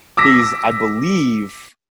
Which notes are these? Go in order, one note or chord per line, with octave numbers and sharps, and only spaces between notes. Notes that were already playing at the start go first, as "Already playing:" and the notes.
D6 E6 A#6 B6